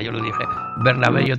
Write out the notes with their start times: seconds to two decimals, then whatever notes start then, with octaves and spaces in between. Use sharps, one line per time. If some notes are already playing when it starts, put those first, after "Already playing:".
Already playing: B2 F#3 B3
0.20 D6
0.33 D#6
0.45 D#6
0.57 E6
0.81 D#6
1.05 A#2 F3 A#3